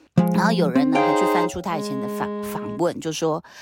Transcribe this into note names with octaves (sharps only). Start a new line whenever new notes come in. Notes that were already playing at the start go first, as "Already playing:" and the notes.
F3 G#3
C4
D#4 G#4 C5 C#5 F5 G5
G#3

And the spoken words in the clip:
然后有人呢还去翻出他以前的访访问，就说